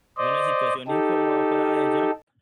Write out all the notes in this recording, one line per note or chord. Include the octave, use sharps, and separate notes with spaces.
C5 D5 D#5
D#4 G4 A4